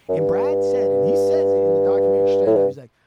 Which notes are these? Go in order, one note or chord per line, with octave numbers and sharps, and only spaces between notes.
F#2
G2
A2
G2